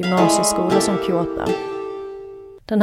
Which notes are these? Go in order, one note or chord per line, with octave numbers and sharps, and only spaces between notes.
F5 B5
G#3 A3 E4 D5
A#3 E4 G4 A4
G4 A4